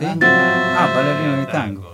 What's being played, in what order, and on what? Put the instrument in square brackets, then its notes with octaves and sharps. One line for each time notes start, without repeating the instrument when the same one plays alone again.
[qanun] F3 F#3 C4 [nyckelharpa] C5 E5 [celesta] A6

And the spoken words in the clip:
grande Ma- ballerino. Ah, ballerino di tango.